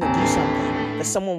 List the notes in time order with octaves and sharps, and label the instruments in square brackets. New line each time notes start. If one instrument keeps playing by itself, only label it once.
[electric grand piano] A1 D#2 C4 [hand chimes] G#5 A#5
[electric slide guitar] A2 A3 [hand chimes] D4 B4 C7